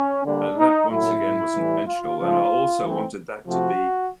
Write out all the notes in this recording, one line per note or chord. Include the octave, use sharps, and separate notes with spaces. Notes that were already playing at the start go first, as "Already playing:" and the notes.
Already playing: C#4
D3 G3 A#3 D4
D#4
A2 F#3 A3 E4
A2 E3 G3
F4
C#3 F3 A3 F4
E3 A3 C4
C3 F3 A3 F#4